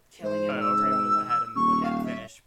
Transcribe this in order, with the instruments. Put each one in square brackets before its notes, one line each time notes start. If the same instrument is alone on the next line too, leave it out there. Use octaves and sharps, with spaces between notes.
[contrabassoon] G#2 [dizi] C5
[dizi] E6
[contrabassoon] D#1 [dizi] C#6
[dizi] F5
E5